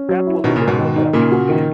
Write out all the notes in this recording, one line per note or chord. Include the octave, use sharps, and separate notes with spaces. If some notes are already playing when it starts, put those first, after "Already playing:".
Already playing: C#4
F#3
E4
B2 D#3 C#4
A#2 C#3
A#4
G#2 B2
D#3
D#4
A#2 C#3 A#3
F#4
D#3